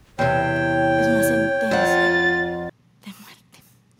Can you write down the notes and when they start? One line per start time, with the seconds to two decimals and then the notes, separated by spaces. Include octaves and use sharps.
0.19 E2 C3 C#5 G5
1.71 F2 F4 F#5 A6